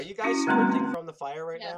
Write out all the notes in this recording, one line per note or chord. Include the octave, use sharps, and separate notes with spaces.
C#4 E4 F#4
D3 G3 A3 B3 C4 C6